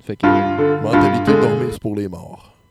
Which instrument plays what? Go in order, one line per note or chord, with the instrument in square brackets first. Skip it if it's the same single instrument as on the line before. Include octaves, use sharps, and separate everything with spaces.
[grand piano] G2 F4
D3
G2 F4
D3 G#3